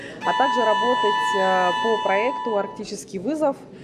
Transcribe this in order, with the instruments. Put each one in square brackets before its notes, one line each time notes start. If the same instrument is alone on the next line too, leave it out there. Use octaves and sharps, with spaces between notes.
[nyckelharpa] A5 B5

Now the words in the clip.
а также работать по проекту «Арктический вызов».